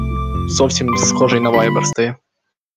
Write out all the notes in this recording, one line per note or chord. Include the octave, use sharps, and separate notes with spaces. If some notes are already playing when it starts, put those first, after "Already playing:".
Already playing: C2 C3 F3 A3 D6
F2 C3 F3
D6
A2 G3 B3 C6
D6
C6
D3 G3 D4 F4 B5